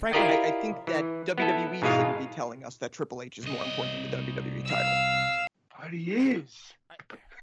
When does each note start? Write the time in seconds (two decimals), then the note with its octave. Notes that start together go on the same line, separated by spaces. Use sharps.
0.13 E4 F4 G4 A#4 D5 D#5
0.87 E3
1.38 B3 E4 A4
1.82 G#2 B2 E3 G#3 F4 F5
3.43 C2 D#5
4.65 F5 E6